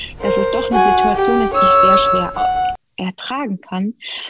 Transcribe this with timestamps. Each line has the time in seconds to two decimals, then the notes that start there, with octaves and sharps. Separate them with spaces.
0.20 A#4 C5
0.73 F#4 G#5
1.15 G4
1.54 C#5 E6
2.36 F#5